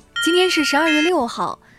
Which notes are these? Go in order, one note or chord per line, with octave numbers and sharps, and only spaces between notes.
F6 A#6 G7
G#6 C7 D#7 E7 G7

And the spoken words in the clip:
今天是十二月六号，